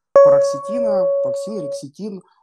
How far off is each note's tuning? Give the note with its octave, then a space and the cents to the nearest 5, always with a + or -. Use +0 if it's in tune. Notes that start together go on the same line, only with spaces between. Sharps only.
C#5 +10